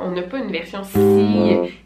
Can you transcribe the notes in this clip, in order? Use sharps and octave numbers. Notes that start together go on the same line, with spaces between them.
G#2 G4
F2